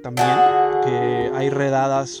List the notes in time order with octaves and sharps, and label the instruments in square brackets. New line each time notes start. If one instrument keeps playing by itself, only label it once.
[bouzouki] D3 F#4 G#4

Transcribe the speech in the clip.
también, que hay redadas